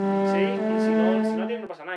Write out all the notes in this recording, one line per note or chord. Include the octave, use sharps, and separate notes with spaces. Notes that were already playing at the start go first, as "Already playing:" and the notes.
Already playing: G3
A3